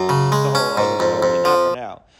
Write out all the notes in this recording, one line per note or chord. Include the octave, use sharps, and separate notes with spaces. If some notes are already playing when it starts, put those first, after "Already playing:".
Already playing: F#2
C#3
G#3
C#4
G#2
F2
F2
F3